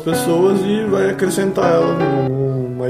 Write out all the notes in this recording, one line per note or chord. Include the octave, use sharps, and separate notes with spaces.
C#3 B3 B4
E3
C#3
E3
C#3 B3 B4
C#4 C#5
E3 G4 G5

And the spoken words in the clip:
pessoas e vai acrescentar elas em alguma